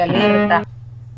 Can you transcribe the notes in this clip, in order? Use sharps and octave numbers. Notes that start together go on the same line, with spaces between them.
C#3
A#2
G#3